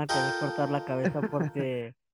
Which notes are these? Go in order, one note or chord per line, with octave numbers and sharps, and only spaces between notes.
F4 A4 A#4 D#5 G5